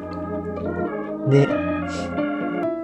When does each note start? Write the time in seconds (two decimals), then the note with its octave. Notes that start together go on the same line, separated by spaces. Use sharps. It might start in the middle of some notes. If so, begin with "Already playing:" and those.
Already playing: F2 D#4 G#4
0.23 G#3
0.65 D#3 F4 A#4
0.87 G#4 C#5
1.09 D#4
1.31 F5 A#5
1.53 F2 D#5 G#5
1.82 C#5 F5
1.97 G#3
2.10 C#5 F5
2.40 F3